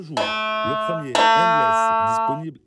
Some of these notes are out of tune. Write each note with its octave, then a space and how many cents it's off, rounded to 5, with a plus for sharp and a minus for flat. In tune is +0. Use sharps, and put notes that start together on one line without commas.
A3 -25
A3 +35